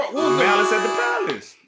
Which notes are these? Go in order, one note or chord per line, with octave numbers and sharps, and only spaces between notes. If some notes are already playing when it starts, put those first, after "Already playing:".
E4 F#4 G#4 D5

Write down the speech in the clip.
bra- what was the- Malice at the Palace.